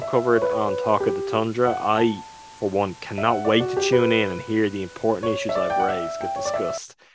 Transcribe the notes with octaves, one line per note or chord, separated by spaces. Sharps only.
E5
C#5
B4
C#5
B4
G4
F#5
A5
E5
F#5
D5
F#4
G4
B4
C#5
E5
D5
G5
F#5
E5
G5
C#5
D5
E5